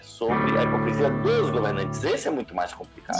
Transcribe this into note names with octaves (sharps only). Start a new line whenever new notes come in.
D2 A2 G3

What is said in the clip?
Sobre a hipocrisia dos governantes. Esse é muito mais complicado.